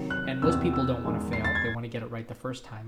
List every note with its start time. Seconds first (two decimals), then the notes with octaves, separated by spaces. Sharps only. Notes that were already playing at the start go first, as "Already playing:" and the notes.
Already playing: C3 D#3 F#3
0.10 F#6
0.42 E2 C3 E3 E6
0.73 E6
1.05 E2 D#3 G#3
1.33 C7
1.44 A6
1.55 G#6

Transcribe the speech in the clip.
And most people don't want to fail. They want to get it right the first time.